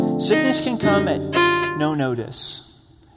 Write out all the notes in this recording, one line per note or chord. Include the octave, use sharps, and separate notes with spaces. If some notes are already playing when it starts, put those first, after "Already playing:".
Already playing: D3 F3 A3 C4
D#4
F#2 D3 G3 D#4
F4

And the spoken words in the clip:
Sickness can come at no notice.